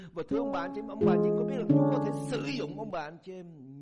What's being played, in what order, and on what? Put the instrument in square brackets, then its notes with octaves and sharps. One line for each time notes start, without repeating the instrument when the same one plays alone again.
[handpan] C#4
E3 G#3 F4 G#4
D3 C#4 D4